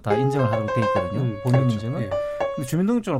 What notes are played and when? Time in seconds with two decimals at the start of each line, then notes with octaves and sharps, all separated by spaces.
0.10 G#4
0.39 C5
0.53 C#5
0.68 C5
0.82 C5
0.96 C#5
1.54 C#5
2.11 D5
2.40 C#5